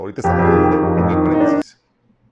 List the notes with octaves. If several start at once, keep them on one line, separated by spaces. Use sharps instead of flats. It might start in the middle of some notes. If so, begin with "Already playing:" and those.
F2 G4
F2
G#4
D#3
G4
D#3
F2 D#4
F2
D#3
D#3
D#4
D4